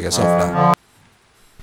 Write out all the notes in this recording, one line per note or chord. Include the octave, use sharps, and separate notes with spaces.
F2
D3 F3